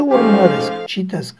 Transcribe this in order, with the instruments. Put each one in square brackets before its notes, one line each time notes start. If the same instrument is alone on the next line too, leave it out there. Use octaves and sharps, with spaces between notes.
[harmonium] G#2 D#4 [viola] F3 A3 [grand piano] C#4 G4 [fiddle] F5